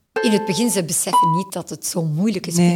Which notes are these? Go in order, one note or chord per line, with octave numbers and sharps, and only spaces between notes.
A4 C5
B5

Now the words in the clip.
in het begin, ze beseffen niet dat het zo moeilijk is Nee.